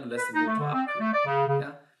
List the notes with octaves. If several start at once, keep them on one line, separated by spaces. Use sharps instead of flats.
B4
D#4
A3
D3
C4
D5
A3
D5
C#3
C#3